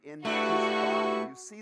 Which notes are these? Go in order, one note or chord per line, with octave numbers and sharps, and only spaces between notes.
G2 A3 D4 E4 F#4 B4 C#6